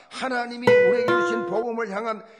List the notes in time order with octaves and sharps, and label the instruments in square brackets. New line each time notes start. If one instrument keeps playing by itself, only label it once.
[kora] B4
F4